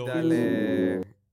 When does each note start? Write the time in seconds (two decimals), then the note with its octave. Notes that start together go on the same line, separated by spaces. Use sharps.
0.14 E3
0.24 E3
0.34 B2
0.45 F#2
0.56 G#2
0.66 F#2
0.77 F#2